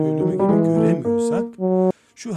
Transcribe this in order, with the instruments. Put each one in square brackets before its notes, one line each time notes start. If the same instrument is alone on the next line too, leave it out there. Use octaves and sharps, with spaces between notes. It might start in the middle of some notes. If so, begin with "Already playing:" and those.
Already playing: [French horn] D#3
[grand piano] F#3
F#3
G3
[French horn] E3 [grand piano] G#3
[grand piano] A3
A#3
[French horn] F#3